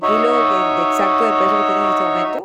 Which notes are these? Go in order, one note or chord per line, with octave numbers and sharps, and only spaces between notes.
D#4 F#4 C#5 E5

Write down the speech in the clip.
kilo exacto de peso que tienes en este momento,